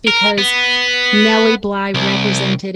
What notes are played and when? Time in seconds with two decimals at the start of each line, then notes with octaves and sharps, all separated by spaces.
0.08 A#4
0.38 B3
1.94 C2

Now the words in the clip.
because Nellie Bly represented